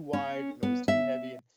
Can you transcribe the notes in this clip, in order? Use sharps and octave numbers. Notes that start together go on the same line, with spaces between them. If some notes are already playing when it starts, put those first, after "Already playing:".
C#4
B3
E5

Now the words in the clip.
wide and it was too heavy and